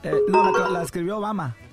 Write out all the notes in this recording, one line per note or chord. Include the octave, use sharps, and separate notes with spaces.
G#4
F#4 A#5
B5
B4 C#6
B5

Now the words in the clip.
Eh, no, la, la escribió Obama,